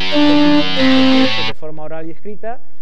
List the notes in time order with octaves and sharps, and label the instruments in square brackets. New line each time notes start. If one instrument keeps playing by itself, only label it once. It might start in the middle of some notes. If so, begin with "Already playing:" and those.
Already playing: [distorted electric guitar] F#2
[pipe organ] D4
[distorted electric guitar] G2 [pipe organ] C4
[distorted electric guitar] A2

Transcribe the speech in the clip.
sentimientos, hechos de forma oral y escrita